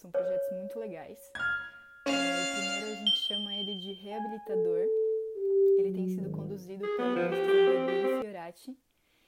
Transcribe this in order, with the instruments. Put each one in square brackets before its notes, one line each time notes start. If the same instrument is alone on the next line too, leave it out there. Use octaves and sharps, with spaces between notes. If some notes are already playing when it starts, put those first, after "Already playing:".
[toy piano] C#5
[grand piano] F6 G#6
[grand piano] C#4 [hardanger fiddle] F5
[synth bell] G7
[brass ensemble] G#5
A4
G4
F#3
G#1
[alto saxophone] G#4
B3
F3
G4
G4
C4
G4
C4